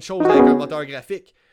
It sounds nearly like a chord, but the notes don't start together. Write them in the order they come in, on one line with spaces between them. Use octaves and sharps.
D#4 F#4 G#4 C#4 B3